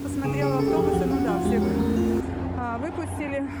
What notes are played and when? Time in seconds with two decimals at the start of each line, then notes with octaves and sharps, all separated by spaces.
0.24 C#3 G#4
0.42 C#4 G#4
0.59 C#4 A4
0.68 G4
0.76 F3 G#4
0.85 G4
0.93 F3 F#4
1.11 C#4 F#4
1.27 F3 F4
1.37 F#4
1.44 G#3 G4
1.62 C#4 A#4
1.79 A3 A#4
1.96 F4 A#4